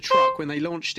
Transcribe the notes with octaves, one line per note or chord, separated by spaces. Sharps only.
C5